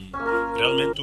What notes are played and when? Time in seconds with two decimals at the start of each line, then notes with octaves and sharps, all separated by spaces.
0.14 C#4
0.20 A#3
0.26 A#4
0.32 F4